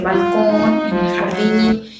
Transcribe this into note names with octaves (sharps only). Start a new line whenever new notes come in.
F4
D#4
F3
F#3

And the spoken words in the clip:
balcón, en el jardín,